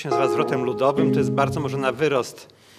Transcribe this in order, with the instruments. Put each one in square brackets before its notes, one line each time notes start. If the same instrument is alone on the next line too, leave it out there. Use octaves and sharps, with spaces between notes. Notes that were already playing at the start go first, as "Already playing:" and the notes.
[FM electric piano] F4 [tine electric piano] G#4
[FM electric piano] C3 G#3